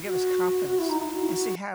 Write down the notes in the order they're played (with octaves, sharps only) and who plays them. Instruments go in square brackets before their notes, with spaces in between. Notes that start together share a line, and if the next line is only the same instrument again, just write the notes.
[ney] F#4
F#4
E4
D#4
E4
F#4